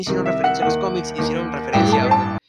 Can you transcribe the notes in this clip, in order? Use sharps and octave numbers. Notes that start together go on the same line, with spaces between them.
C2 C3 D#3
E5
F#5
D#2 D#3 F#5
D#2 D#3
A1 G2 E3 G5
A5
A5